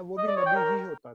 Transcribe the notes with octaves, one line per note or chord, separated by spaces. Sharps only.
D#5
D5
C#5
G5
A#4